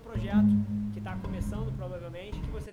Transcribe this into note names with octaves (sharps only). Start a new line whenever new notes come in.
A2
G#2
F#2
F#2
G#2
C3
D#3
C#3